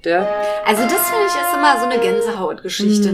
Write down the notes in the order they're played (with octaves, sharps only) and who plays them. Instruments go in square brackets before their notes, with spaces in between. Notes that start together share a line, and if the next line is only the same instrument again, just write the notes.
[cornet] G#4 [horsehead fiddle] D#5
[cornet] F4 [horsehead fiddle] F5
[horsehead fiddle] A#4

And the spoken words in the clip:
Ja? Also das finde ich ist immer so eine Gänsehautgeschichte.